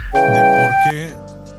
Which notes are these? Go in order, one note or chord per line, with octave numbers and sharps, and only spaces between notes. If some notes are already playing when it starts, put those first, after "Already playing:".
C#3 E3 G3 G5